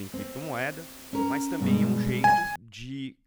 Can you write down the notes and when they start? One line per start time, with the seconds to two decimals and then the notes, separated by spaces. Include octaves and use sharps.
0.14 C4
1.13 C#4 A#4
1.59 G2 B2 G#3
2.24 G#5